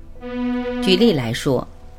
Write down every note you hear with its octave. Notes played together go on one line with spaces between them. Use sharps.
B3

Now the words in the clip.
举例来说，